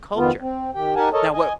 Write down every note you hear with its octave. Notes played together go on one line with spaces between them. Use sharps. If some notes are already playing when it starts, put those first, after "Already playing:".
F2 D#3 B3 F4
C4
D#3 G4 G5
D#4 G4 A#4 F#5 G#5 A5
A4 A#4 C#5 D#5 A5
D#5 G#5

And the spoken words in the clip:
culture. Now, what